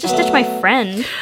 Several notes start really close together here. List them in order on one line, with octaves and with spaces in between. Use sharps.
F#3 B3 A3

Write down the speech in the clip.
just ditch my friend.